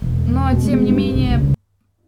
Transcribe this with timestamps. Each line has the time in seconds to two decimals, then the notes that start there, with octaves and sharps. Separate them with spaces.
0.02 E1
0.52 B2
0.65 G#3
0.88 G2
1.14 C2
1.31 C#2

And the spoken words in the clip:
Но, тем не менее,